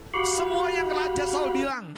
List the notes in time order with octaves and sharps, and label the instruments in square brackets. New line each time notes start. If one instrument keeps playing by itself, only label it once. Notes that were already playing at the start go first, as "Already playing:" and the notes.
[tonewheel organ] F#4 G4 F5 F#5 B5